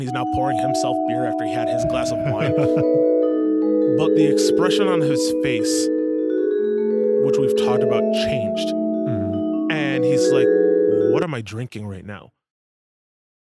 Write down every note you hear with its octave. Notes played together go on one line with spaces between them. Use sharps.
D#4 F#5
B3 F#5
B3 E5
F#4
D#4
B3
B3
F#4
E5
D#4 D#5
B3
B3
F#4
A4
D#4 B4
B3
C#5
B3 B4
F#4
D#4 A4
G#3
G#3 B4
F#4 A4
D#4 G#4
G#3
G#3 F#4
F#4 A4
D#4 B4
B3
B3
F#4
D#4 A4
B3
B3 A4
F#4
F#4
C#4 G#4
G#4
A3
G#4
A3 A4
B4
F#4
G#4
C#4
A3
A3 A4
D#5
F#4 E5
A3 E5
F#4
F#3
D#4
A3
F#4
F#3
D#4
C#4
F#3
F#3 B4
E4
F#4
G#4
C#4 A4
F#3
F#3
E4
F#4